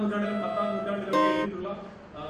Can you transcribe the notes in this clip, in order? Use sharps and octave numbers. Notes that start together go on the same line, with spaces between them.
E5
D#4 C5